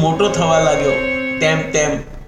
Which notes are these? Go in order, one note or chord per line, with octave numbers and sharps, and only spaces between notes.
C4 C#5